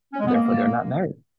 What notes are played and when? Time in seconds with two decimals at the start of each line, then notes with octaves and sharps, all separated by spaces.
0.13 C#4
0.20 G#3
0.26 B3
0.33 A#3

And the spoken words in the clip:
Therefore, they're not married.